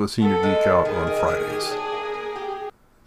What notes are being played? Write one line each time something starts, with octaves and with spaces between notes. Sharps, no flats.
B3 A4
G#3
D#3
D#3 G#4
D#3
D#3
G4
D4
A#3
A#3
G4